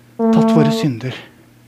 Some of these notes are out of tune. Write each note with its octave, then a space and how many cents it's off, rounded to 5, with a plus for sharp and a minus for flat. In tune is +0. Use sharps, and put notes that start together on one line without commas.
A3 +30